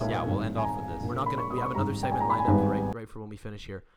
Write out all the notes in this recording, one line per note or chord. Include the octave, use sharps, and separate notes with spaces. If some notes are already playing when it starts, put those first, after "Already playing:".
Already playing: B1 A#2 G#3 D#4 C#5 E5
G#1 G#2 G3
G#5
A#5
A#1 A#2 A#3
B5
C#6
D#6
B5
C#6
G#1 G#2 G3 A#5
G5
G#5
A#5
B5
G#5
G#1 G#2 G3 B3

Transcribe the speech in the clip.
crossover. Yeah, we'll end off with this. We're not gonna. We have another segment lined up right right for when we finish here.